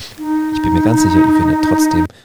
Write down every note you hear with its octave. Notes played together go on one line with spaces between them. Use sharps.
D#4